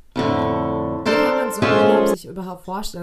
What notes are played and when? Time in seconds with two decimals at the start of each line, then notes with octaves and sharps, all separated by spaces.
0.16 F2 A2 D3
1.06 D4 A4 A#4 C5
1.62 G#3 C#4 F4 G#4 A4 C5